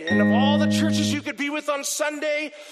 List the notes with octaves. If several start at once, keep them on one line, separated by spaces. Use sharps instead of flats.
G#2 A#6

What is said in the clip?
And of all the churches you could be with on Sunday